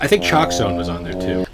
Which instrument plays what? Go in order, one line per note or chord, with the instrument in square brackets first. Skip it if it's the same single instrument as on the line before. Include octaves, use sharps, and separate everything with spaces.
[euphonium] F2
F#2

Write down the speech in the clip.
I think Chalk Zone was on there too.